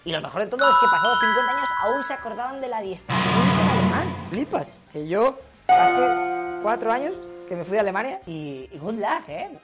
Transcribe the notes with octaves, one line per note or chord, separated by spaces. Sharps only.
B5 E6 F#6
G7
G#6 B6
C2 F#2
F3 F#5